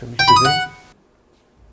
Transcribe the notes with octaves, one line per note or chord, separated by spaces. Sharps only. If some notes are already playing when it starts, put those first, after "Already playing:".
G5
B5
D#6
F#5